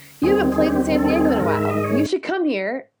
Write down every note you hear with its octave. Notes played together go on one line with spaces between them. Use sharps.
D#2 D#3 G3 C4 G#4
G#4
G4
A4
G#4
A4
G#2 D#3 G#3 A#4
E5
D#5
C#5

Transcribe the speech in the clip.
you haven't played in San Diego in a while. You should come here.